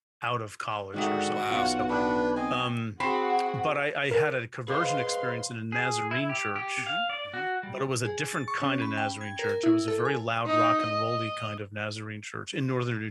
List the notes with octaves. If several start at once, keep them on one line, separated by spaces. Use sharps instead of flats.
G#2 D3 D#3 A3 F#4
B1 F4 C#5
A2 D4 B4
C4 D#5 G#5
C4 F#4 G#4 B5
A#4
G#4 B4 C5 D#5 F5 C6
G#4
E4
G4
G4
F5
D5
F#4
G3
G#4
A6
C#6
C#4
B5
G5
G#6
A#4
E4
A4
G#5
D#4
D#5